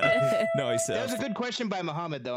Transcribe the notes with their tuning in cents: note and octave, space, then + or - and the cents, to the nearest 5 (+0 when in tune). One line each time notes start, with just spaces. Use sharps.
E5 +10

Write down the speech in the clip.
no, he said that was a good question by Muhammad, though.